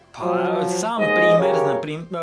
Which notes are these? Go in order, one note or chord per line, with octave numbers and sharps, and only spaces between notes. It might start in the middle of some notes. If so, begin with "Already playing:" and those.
F3 F#3
D#2 G#2 G#3 D#5
F#2 C#3 G4 A#4 C#5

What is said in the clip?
Pa, sam primer, na prim,